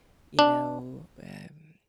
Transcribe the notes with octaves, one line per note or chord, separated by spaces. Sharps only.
D4